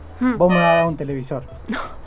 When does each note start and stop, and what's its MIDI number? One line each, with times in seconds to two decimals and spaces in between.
0.50 0.79 74
0.50 0.82 75